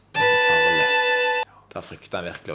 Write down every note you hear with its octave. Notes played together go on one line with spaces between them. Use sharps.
B4 A5